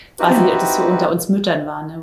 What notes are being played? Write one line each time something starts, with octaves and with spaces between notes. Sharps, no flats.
C4 D#4 E4 F#4 G4 B4